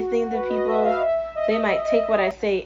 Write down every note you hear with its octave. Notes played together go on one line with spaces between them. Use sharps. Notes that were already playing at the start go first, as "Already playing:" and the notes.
Already playing: F#4
B4
D#5
E5
F5
E5
D#5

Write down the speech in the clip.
things to people, they might take what I say